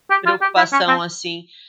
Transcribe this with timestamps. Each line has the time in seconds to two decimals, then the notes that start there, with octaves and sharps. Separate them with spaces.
0.10 G4
0.26 F4
0.41 G4
0.57 E4
0.72 C#4
0.88 C4